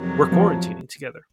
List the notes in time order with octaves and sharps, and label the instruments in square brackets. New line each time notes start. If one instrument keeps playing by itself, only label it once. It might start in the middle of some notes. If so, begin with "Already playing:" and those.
Already playing: [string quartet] F2 C3 D#3 F#3
[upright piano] F3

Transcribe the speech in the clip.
We're quarantining together.